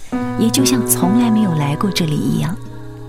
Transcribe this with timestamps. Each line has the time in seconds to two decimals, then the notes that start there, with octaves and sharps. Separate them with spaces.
0.12 B3
0.58 B2
1.02 B3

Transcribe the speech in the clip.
也就像从来没有来过这里一样。